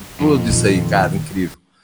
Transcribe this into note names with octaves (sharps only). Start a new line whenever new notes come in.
F2
A#2 D#3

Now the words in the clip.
Tudo isso aí, cara, incrível.